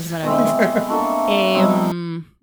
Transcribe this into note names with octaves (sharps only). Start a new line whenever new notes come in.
B2 G#3 C4 E4
A#3 D4 F#4 A4
B2 G3 C4 D#4